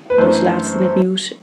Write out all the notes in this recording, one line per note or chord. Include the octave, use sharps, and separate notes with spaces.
B4
F#2 E3 A3 D4 C5